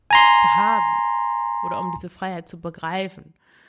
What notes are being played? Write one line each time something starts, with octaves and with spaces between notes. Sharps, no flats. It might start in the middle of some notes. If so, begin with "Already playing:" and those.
G#5 A#5 C6